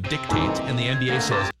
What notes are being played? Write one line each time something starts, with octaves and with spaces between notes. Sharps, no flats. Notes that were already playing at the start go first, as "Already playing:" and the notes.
C3 C4 D#7
D#1 A#2 E3 A3 D#4 G#5
D#5
G#6
A1 D3 A3 A#3 F#5 G#6 A#6
C2 G2 C3 G4 C#6 D6 A6